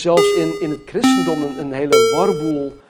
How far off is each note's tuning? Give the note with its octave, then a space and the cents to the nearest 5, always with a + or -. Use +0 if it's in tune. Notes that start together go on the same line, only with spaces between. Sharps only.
G#4 -35
C4 +0
A4 +40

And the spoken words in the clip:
zelfs in, in het christendom een, een hele warboel